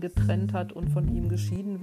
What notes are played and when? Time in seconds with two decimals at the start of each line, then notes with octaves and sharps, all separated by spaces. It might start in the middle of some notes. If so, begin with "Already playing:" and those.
0.16 G#2
0.83 D3
1.04 D#1 A#3
1.23 G#2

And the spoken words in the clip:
getrennt hat und von ihm geschieden